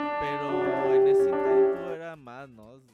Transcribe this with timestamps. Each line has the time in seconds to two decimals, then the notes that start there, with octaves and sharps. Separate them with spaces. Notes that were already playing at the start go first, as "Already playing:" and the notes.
Already playing: D4
0.49 D4 F#4
0.62 D4
0.65 C#4 E4
0.82 G4
1.19 C#4
1.33 D4
1.45 C#4 E4 G4